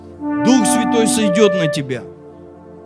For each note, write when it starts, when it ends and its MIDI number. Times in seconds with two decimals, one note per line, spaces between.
0.18 1.27 62
0.59 1.17 59
1.21 1.74 74